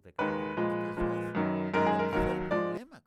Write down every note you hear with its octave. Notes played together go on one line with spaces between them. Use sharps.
D#2 D#3 G#3 B4
A#2 F3 G#3
A#2 F3 G#3
F#2 D#3 F#3
F#2 D#3 G#3 A#4
G#4
A#4
D#2 D#3 F#3 A#4
F3 G#3 D5